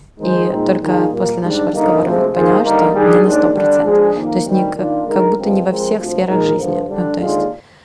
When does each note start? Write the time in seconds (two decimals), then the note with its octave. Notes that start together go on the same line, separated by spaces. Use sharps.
0.19 D#3 G#3 D#4 G#4 C5
0.50 A#2 G#3 C4 D#4
0.80 D#3 G3 A#3 F4 G#4
1.11 A#2 G3 A#3
1.42 G#2 G3 D4
1.72 D3 G3 A#3 D#4 A#4
2.02 D2 C3 F3 G#3
2.33 D#3 A#3 F4 G#4 C5
2.63 D3 G3 A#3 D#4 A#4
2.93 D#3 G3 D4 G#4
3.24 D#2 D#3 G#3 D4
3.53 D3 G3 D4
3.84 F3 G#3 D4 G#4
4.14 F2 D#3 A#3
4.44 D2 C3 D#3 G3
4.75 D#3 A#3 D4 F4
5.05 D3 G#3 D#4 A#4
5.37 G2 D3 F3 G#3 C4
5.66 F3 G#3 C4 G4 A#4
5.97 D2 C3 F3
6.27 A#2 G#3 D#4 A#4
6.58 G2 D3 F3
6.88 D3 G3 D4
7.19 D#2 D3 G#3 D4 F4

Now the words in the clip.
И только после нашего разговора вот поняла, что не на сто процентов. То есть не как, как будто не во всех сферах жизни. Ну, то есть